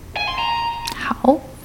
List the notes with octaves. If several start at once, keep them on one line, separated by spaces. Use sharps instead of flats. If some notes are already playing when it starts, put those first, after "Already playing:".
G#5
C6
A#5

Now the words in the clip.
好，